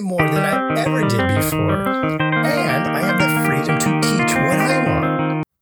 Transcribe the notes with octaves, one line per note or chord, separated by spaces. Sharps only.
D#3 G4
G3
C4
D#3
D#3
G3
C4
D#3
D#3
G3
C4
D#3
D#3 C5
C5
A#3
D#4
D#3 F4
A#3 G4
D#3
A#3
C5
D#3 A#4
A#3
G4
D#3
A#3 G4
D#3
A#3
D#3 F4
C4
D#3
G4
C4 F4
D#3
C4
D#3